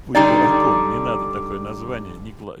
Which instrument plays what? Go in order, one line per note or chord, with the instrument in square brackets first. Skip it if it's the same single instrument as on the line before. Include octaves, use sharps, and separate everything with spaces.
[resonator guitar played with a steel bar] D3 G3 D#4 D5